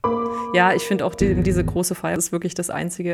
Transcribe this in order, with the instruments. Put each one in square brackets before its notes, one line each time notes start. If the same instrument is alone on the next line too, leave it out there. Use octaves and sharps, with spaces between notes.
[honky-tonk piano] A#3 B5 D6
[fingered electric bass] G#1 E2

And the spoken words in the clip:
Ja, ich finde auch die, diese große Feier ist wirklich das Einzige.